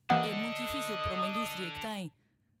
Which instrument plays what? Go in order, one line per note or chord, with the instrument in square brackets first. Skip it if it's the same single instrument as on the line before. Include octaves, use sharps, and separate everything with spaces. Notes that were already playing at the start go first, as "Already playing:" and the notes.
[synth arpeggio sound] E3 A#3 G4 [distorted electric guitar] D4 A4 [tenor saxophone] D#5 [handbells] F#5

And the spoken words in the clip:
é muito difícil para uma indústria que tem